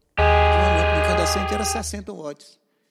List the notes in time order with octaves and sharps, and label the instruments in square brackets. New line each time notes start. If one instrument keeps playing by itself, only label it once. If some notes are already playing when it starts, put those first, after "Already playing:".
[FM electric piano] D#2 [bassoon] G#3 [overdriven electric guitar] G4 G#4